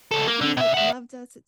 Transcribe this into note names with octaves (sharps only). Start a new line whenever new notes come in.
C#2 A4
A#3
D3
B2 E5
E5 F#5